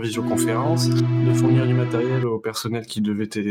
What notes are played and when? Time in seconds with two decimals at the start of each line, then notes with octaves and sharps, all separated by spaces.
0.11 B2 E4
0.77 B2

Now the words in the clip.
visioconférence, de fournir du matériel au personnel qui devait